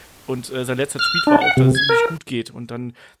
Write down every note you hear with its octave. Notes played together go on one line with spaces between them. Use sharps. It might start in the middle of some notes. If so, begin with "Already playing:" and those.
F6
D4
F#5
C3
G#6
A#4